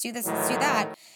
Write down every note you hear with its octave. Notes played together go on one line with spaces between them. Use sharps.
A2 D#3 E3 F#3